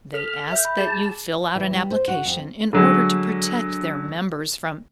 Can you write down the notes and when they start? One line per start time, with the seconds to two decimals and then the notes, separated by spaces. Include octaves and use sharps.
0.14 A4 F6 B6
0.52 E5 G6
0.65 B5
0.78 G#4 A5
1.56 E3
1.71 G3
1.91 C5
2.08 F#4
2.25 F2
2.73 D3 F#3 G#3